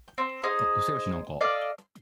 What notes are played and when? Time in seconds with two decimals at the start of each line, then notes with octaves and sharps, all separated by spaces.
0.18 C4
0.43 D#4 G#4 C5
1.41 A4 D5 D#5 F5